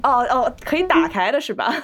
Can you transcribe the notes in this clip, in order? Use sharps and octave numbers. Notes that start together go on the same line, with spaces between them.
F#4
E4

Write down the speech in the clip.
哦哦，可以打开的是吧？